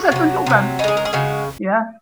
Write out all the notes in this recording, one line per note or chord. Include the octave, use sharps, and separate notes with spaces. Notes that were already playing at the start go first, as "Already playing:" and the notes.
Already playing: F#4
C3 F#3
C3 F#3
C#3 G#3 D#4 G#4
A#4
G#4
C#3 G#3 F#4